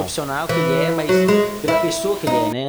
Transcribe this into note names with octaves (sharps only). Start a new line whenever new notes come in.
E3
F#3
G#3
E4
D#4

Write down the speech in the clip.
profissional que ele é, mas pela pessoa que ele é, né?